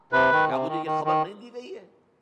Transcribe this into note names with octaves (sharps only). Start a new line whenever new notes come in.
C3 B4
D#3
C3
D#3
D#3
D#3